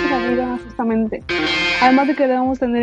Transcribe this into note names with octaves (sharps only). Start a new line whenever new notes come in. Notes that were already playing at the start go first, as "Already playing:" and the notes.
Already playing: F3
F3
D#3
F3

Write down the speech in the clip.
se la diga justamente. Además de que debemos tener